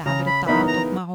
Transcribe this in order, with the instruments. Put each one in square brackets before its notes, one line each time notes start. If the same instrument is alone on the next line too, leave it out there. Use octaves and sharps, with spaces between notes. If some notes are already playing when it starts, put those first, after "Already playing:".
[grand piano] C#3 [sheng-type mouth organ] A#5
[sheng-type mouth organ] B5
[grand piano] E3 B3 D#4 A#4 [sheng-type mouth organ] B5
[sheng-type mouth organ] A#5